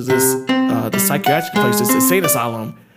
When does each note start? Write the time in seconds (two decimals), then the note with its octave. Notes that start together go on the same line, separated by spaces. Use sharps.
0.10 C3
0.49 C4
0.93 G3
1.26 F#5
1.56 G#3
1.89 C4
2.24 D5